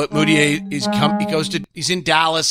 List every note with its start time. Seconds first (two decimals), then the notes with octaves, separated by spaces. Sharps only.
0.13 G#3 G#4
0.30 G3
0.48 G3
0.66 G#4
0.83 G3 G#3
1.01 G3
1.19 G3
1.37 D4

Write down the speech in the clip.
it, Mudiay is come, he goes to, he's in Dallas.